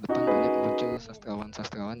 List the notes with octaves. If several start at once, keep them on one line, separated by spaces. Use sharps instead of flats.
C#4 D#4 F#4
G#4 B4
A#3